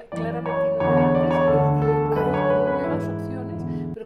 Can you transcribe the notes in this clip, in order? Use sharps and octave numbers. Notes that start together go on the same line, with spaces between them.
F#2 E3 D5
C#5
E2 D3 C#5
C#5
D5
C#5
D2 D3 A4
A4
A4
F#2 D3 B4
C#5
B4
B4
G#2 E3 E4
E2 D3